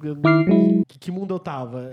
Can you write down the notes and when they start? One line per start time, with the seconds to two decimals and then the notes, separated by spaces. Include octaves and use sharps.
0.24 D#3 E4 D6 F6 C7
0.47 F#3 G#3 E4